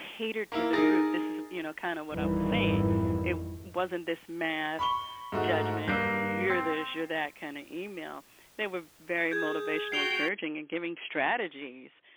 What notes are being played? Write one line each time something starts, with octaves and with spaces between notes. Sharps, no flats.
A#3 E4
D#4 G#4 A#4 A6 A#6 D7
G#1 F2 D#3 E3 G3
B5 C#6 G7
G#2 A3 F#4
G2 A#3 E6 F#6 G6
C4
G#4 G6 G#6
F#4 G5 C7 F7 G7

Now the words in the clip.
catered to the group. This is you know kind of what I was saying. It wasn't this mass judgment. You're this, you're that kind of email. They were very motivational, encouraging, and giving strategies,